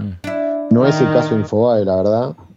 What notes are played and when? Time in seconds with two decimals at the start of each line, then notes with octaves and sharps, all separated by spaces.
0.24 D4 E4
0.81 D#3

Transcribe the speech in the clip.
Mm. No es el caso de Infobae, la verdad,